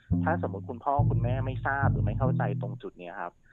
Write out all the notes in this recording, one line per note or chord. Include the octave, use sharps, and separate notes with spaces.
G2 F3 C4
G#1 A#2 C#3 E3
G1 G#2 B2 D3
B2 E3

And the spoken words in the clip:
ถ้าสมมติคุณพ่อคุณแม่ไม่ทราบหรือไม่เข้าใจตรงจุดเนี้ยครับ